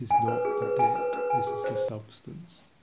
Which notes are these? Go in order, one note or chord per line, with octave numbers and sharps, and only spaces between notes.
G#5
B4
G#4
B4
G#5
B4
B4
G#5
G#4
C5